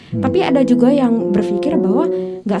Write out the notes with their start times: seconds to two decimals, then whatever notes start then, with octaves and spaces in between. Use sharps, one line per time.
0.13 E3
1.18 F3
1.70 F#3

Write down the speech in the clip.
Hmm. Tapi ada juga yang berpikir bahwa nggak